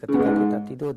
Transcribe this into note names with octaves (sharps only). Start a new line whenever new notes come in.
C#3
B3
G#3
G#2